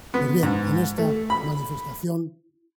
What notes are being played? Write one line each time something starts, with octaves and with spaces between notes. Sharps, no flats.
B3
G#2
A3
B5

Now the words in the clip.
Pues bien, en esta manifestación,